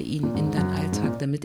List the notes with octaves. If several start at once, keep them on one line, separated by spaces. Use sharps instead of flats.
A#2
G#2
G#2
F#2
G#2
A#2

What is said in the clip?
ihn in deinen Alltag, damit